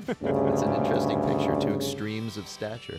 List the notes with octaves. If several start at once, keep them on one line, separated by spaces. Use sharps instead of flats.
D2 G2 C#3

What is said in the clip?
It's an interesting picture, two extremes of stature.